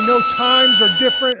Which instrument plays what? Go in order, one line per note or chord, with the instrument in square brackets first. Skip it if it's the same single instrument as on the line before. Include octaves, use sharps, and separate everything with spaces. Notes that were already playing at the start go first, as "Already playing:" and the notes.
Already playing: [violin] E6
F#6